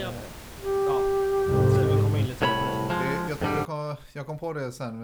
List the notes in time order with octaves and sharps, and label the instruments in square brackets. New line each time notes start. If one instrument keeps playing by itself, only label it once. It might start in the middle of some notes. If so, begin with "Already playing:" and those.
[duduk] G4
[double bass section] C2 F2 G#2
G#2
[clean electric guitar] C2 A2 C#5 A#5 B5
F3 G#3
F2 G#2 D3 G3